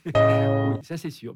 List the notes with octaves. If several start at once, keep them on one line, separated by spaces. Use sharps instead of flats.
A2 C#3 D#5